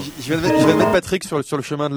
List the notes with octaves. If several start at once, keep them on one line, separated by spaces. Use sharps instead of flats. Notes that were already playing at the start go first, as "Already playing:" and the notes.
D#4 A4 A#4 D5 D#5 A5 A#5
A2 G#3 C6
A2 D#3 E5 A#5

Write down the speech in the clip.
Je viens, de, mettre- je viens de mettre Patrick sur, le- sur le chemin de